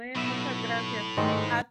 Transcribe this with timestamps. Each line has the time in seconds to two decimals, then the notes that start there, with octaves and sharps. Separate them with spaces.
0.16 B1 A2 B3 E5
1.17 G#2 D#3 G#3 A3 D#4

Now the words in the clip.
¿eh? Muchas gracias. A